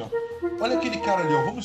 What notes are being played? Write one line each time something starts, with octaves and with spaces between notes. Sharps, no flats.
A#4
F4
F4
E4 E5
A#4 A#5